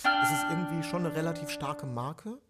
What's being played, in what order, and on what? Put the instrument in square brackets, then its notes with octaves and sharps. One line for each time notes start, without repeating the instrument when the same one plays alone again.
[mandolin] D4 G5 F6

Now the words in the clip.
ist es irgendwie schon eine relativ starke Marke.